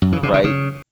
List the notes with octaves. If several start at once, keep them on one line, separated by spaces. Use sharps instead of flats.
F#2
E3
C3
C#3
C#3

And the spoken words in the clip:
Uh-huh. right?